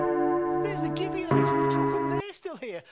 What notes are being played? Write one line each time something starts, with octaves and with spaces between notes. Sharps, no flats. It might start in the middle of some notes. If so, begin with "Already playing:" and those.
Already playing: D3 F4
D4
E4
C#3